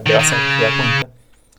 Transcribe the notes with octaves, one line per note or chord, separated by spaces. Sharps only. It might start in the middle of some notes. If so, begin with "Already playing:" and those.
D#3
D#3
C#3